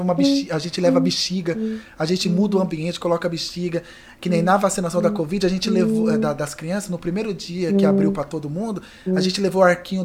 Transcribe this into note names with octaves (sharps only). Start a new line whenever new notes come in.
C#4
C4
A3
G#3
G#3
G#3
A3
G3
F#3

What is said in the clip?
uma bexiga, a gente leva a bexiga, a gente muda o ambiente, coloca a bexiga. Que nem na vacinação da Covid, a gente levou, eh, da- das crianças, no primeiro dia que abriu pra todo mundo, a gente levou o arquinho